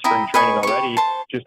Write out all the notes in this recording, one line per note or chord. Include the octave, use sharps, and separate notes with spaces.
E4 G5 A#5 D#6
B4 D#5 G#5 C#6
G4 C#6
C5 A5